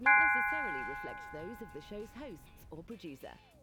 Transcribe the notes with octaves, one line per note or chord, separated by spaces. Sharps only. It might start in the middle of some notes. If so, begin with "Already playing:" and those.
G#5 C6 F#6 G#6 C7 D7